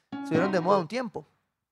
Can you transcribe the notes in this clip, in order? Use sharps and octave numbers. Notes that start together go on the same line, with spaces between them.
C#4
C4 D4 F#4 C5 D#5 E5
D#4
D#3 G#4 C5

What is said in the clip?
Estuvieron de moda un tiempo.